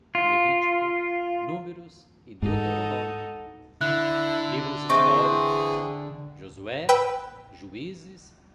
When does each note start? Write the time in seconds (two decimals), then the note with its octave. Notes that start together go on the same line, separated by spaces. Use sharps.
0.15 F4
2.42 G#2 D#4 F#4 A4
3.81 D3 E4 F#6
4.90 E3 C4 G#4 G5 C#6
6.89 B4 G5 E6 B6